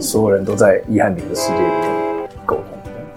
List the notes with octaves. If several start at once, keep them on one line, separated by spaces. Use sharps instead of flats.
E4 G#4 C5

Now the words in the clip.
所有人都在伊汉里的世界里面沟通。